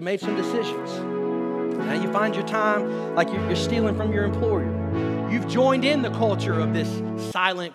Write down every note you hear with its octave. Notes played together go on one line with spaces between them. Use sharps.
C#3 F#3 B3 E4 G#4
E3 A3 C#4 F#4 B4
F#2 C#3 E3 A3 C#4
A2 E3 A3 C#4 F#4
A2 F#3 A3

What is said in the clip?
made some decisions. Now you find your time like you're stealing from your employer. You've joined in the culture of this silent